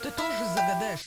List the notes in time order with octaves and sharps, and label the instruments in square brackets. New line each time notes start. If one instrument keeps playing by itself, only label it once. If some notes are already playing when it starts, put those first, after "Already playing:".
Already playing: [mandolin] A#3
E4
G4